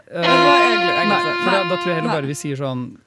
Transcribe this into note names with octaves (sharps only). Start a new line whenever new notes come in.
F4
F4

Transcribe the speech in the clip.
Uh, Vet du hva? Jeg, glem- jeg nei, for nei. da, da tror jeg heller bare vi sier sånn